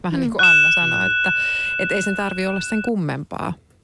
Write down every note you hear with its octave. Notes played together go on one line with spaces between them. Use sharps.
F#6 E7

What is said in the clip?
Vähän mm. niin kuin Anna sanoi, mm. että, että ei sen tarvi olla sen kummempaa.